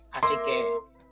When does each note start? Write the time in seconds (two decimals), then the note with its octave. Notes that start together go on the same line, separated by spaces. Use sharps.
0.23 A#3 A#4 E5 C6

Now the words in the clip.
Así que